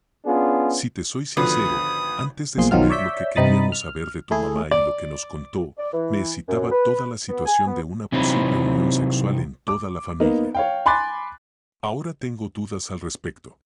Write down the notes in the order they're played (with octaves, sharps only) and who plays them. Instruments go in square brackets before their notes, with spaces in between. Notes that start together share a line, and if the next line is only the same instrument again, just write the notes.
[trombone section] B3 C#4 D4 F4 G#4
[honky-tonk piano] G#1 D3 B3 [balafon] F3 F4 F#4 [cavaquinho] B4 [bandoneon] D#6
[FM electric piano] B1 A#2 F3 G#4 C6
B1 D#3 F3 F#3 F4 F6
C#5 D5 E5 G6 B6
G2 C3 D#4 B5 D#6 A6
F6
A3 E4 G#4
[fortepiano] D5
[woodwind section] D5
E3
F#2
B4
B3
G#5
B3
[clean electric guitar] C3 E3 F#3 C4 D#4 B4
[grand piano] D6
A#3 B3 D#4 A#4
C#5 F5 G5
G#5 B5 C6 D6 F#6 A6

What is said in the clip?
Si te soy sincero, antes de saber lo que queríamos saber de tu mamá y lo que nos contó, me excitaba toda la situación de una posible unión sexual en toda la familia. Ahora tengo dudas al respecto.